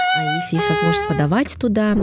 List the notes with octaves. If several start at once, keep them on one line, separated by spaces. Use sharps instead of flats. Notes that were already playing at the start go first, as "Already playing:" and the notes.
Already playing: F#5
G#4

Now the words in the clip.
если есть возможность подавать туда.